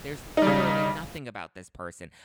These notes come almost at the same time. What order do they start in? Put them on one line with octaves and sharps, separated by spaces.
D#4 G3 C#3